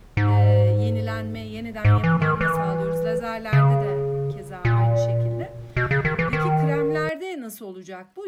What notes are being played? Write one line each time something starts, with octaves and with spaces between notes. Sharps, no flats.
G#2
G#2
E3
D#3
E3
C#3
A#2
B2
C#3
D#3
E3
D#3